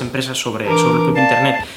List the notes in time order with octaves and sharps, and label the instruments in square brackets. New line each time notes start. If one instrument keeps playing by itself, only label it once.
[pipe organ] E3 D4 [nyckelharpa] A#4 D6
[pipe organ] D5 F5 [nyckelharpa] A5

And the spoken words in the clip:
empresas sobre, sobre el propio Internet.